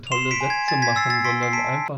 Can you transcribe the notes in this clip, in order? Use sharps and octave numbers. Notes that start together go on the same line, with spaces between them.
F7
C6 C7 E7
B6 D7
G#5
G#6
G#5 A6
G#6 B6
E6 A6 C7
A6 C7
C6 B6 D7
C7
A5 B6 D7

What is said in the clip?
tolle Sätze machen, sondern einfach